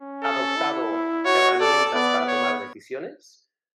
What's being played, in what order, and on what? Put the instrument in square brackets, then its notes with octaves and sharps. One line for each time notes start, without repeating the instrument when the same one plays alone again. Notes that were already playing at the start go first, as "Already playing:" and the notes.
Already playing: [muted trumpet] C#4
[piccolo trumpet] A4
[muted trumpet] E4
[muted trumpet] F#4 [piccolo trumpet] C#5
[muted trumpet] A4 [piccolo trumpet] D5
[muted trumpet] B3 [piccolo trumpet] D5
[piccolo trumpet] C#5